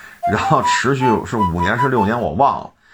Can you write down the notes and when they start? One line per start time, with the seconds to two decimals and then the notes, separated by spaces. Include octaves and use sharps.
0.23 F5
0.43 G5
0.63 B5
1.01 A5
1.39 B5
1.59 B5
1.78 B5
1.97 A5